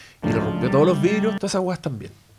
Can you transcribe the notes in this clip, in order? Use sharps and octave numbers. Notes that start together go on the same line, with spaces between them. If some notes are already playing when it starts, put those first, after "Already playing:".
C#2 C#3 F3 F#3 A3 D4
G3
G3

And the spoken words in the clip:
y le rompió todos los vidrios, todas esas weas también.